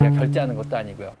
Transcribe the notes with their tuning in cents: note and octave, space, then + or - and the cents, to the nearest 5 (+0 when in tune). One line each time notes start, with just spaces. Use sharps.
D3 -45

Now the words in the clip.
제가 결제하는 것도 아니고요.